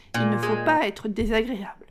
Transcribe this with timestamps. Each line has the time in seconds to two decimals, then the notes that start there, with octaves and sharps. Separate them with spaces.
0.14 A#2
0.43 G#3